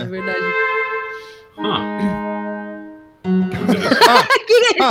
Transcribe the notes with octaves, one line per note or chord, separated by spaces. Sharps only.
A4 C5
G#3 D#4
F#3
F#3
F3 F#3 G#3